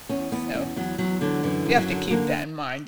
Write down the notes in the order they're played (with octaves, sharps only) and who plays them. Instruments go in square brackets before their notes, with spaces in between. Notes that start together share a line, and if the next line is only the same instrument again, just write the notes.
[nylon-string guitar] E2 C#4
E2 B3
E2 C#4
E2 F#3
E2 F#3
D3 F#3
F#2 E3
F#2
F#3
D3
D3 A#3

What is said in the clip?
So we have to keep that in mind.